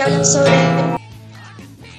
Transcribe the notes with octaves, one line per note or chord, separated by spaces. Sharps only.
A1 C#3
C3 E3 A#3